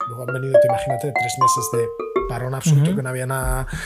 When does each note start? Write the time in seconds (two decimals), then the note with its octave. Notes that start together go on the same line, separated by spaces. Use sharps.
0.01 D#6
0.28 B4
0.54 D5
0.69 G5
0.90 F5
1.16 F#5
1.41 C6
1.58 A4
1.74 A#4
2.00 A4
2.16 G4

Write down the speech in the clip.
Luego han venido, te imagínate, tres meses de parón absoluto, que no había nada,